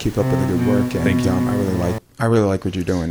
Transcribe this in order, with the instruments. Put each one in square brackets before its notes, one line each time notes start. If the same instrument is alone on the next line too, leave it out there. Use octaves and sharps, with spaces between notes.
[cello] C3
B2
B2
A2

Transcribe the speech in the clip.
Keep up with the good work, and Thank you. Um, I really like I really like what you're doing.